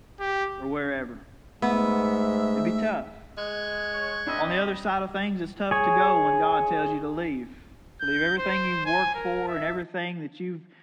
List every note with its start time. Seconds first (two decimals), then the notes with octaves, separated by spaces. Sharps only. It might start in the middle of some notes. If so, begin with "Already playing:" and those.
0.20 G4
1.62 G#2 A3 B3 E5
3.37 G#3 C#6 F#6 G#6
3.93 C#5
4.26 C4 D4 D#5 B5 E6
5.71 G#4 C#5
8.01 G6
8.38 C5
8.86 G#5
9.15 A#4
9.48 E5